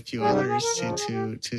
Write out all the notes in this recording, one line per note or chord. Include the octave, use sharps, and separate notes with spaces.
G#2 G3 G#4
G4
G#4
A#4
F2 C#3 F3 A#4
G#4
G4